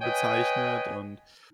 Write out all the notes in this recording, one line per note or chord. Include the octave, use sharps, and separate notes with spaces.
B4 C#5 D#5 G5 G#5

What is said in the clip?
bezeichnet und